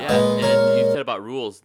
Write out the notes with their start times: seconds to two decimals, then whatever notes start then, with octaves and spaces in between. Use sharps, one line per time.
0.09 A#2 G#3 B4 D#5
0.42 A#4 C#5